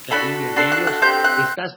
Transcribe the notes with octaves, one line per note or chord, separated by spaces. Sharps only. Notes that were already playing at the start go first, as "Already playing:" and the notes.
D4 F#4 A4 B5
D4 F#4 A4 C6
F#6
F#6
C4 G4 G6
F#6